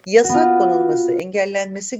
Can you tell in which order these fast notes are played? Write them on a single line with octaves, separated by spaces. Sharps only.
F#4 B3 F4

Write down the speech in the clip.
Yasak konulması, engellenmesi